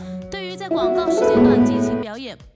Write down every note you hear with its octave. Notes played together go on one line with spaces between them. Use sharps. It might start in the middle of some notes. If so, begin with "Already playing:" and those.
Already playing: F#3
E4
F#4
F#4
E4
A4
B4
A2 G#3 B3